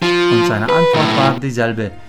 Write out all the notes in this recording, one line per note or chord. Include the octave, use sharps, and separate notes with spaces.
F3
B4
B1 A2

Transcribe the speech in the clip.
Und seine Antwort war dieselbe,